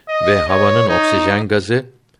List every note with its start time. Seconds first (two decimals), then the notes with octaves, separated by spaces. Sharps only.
0.08 D#5
0.48 C#5
0.89 D#4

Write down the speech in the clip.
ve havanın oksijen gazı